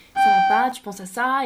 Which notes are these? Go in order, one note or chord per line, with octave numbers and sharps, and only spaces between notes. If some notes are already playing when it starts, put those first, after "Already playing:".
G5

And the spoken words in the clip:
ça va pas, tu penses à ça.